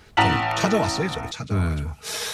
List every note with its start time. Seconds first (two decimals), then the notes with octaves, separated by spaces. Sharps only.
0.17 A1 F#5 A5 A#5 B6 F#7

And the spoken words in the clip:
좀 찾아왔어요 저를 찾아가지고 네.